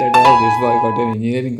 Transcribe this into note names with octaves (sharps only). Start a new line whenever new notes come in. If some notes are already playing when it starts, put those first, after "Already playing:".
Already playing: G#5
A5
G#5 B5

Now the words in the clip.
that oh this boy got an engineering.